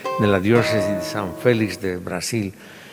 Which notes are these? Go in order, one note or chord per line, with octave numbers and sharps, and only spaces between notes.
G4 C5
A2 D#3 F#3 D#4 E4 F#4